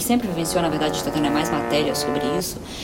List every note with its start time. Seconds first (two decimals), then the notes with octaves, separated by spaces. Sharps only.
0.25 F#2
1.05 A#2
1.85 D3